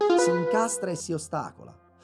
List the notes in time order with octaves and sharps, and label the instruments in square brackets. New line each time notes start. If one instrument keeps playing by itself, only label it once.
[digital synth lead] G#4
F4
B4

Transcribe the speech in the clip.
Si incastra e si ostacola.